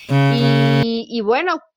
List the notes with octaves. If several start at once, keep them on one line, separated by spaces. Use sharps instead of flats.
C#3
C#3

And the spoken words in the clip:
Y, y, bueno,